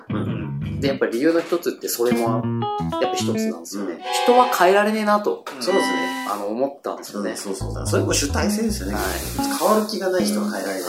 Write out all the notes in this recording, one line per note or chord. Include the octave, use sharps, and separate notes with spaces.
C2 G#2 F#3 B3
A#2 E3 G3 A#3
C#2
D2 G2 E3
B2 G3 A#3 C4
A#3
B2
A#2
G#4
E2
E4
F#4
A2
A3
F#4 G4 B4 C5 G5 G#5
C4 B5
A1
G#2
G#1
E2
G#3
B1
C2
A#1
C#4
G#3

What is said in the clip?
う。うんんで、やっぱり理由の一つってそれも、やっぱ一つなんですよね。うん人は変えられねえなと、そうですね。あの、思ったんですよね。うん、そうそうだ。それも主体性ですよね。はい変わる気がない人は変えられない。